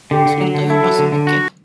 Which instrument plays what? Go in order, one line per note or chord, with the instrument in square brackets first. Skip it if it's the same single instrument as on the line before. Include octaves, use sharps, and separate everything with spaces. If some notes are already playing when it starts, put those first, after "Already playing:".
[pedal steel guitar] D3 [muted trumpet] G4
[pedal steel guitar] D3
F#3
D3
[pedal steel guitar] E4 [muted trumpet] A4
[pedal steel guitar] F#3
D3
D3
F#4